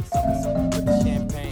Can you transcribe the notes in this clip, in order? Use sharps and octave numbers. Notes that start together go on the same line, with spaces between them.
F5
E3 A3 C4 E5
D5
F3 A3 C4 D#5
G3 A#3 C#4 D5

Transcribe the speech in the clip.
soaking up with the champagne.